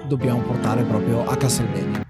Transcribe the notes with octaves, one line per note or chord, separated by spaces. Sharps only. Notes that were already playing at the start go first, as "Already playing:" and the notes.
G2 D3 F3 A3 C4 A4
A#4
E2 C#3 F#3 A3 C#4 A4
G#4
F#2 C#3 F3 G#3 B3 G#4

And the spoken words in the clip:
dobbiamo portare proprio a Castlevania.